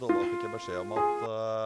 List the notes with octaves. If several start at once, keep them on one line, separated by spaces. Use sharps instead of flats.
F4
G#4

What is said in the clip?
Og da fikk jeg beskjed om at,